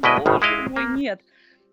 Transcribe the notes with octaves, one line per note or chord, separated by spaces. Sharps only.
D2 B2 G#3 E4 B4 D#5
G#1 A2 C#3
G#3 E4 D#5 F5
A#3